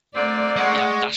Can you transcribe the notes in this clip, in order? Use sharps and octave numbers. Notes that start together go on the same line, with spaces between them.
A#2 D3 A3 C4 D5
G#3 F#5 C#6